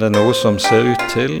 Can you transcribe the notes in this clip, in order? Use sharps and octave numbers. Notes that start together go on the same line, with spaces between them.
C5
G4
F4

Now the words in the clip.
det er noe som ser ut til